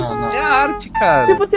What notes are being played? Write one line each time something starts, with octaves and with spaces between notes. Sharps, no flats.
G#4
A5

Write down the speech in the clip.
não, não. É arte, cara. Se você